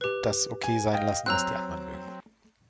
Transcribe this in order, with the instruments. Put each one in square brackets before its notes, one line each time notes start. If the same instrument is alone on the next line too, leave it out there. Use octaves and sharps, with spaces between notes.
[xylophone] G4 B4
[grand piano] G#5
D#5 F5 G5
[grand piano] F#3 C4 [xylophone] A#5 E6 F#6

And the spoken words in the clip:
das okay sein lassen, was die anderen mögen.